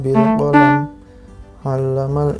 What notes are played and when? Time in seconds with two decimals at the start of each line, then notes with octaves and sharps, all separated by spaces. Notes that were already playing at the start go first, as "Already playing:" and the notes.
0.15 A3
0.54 D4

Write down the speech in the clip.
bil qalam. 'Allamal